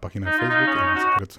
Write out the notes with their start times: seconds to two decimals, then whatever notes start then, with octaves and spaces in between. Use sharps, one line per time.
0.26 D#4
0.38 F4
0.50 D#4
0.67 C#4
0.82 D#4
0.95 F#4